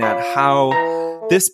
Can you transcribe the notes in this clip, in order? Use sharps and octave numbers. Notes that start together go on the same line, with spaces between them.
F4 C#5 B5 D6
E3 A#5
A3